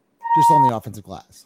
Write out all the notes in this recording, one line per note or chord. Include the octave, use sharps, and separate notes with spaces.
A#5